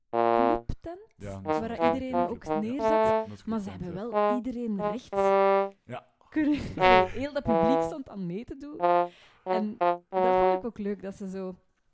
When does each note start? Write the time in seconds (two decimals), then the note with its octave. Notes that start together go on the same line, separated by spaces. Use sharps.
0.13 A#2
1.46 D#3
1.80 E3
2.13 F3
2.47 D#3
2.80 A3
4.13 G#3
4.80 G#3
5.13 G3
6.80 F#3
7.47 E3
8.80 F3
9.47 F#3
9.80 F3
10.14 F#3